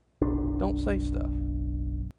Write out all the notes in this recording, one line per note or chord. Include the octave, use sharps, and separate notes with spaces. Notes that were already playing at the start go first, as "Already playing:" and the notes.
F#1 B1 D4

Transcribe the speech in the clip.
Don't say stuff.